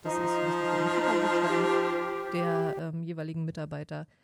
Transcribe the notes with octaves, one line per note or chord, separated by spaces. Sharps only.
F3 D#4
G4